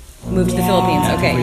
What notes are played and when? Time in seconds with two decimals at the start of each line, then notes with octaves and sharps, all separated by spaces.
0.22 A#1
0.91 E2